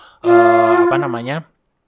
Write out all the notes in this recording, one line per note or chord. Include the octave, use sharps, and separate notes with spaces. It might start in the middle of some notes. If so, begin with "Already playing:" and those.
F4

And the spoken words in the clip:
uh, apa namanya?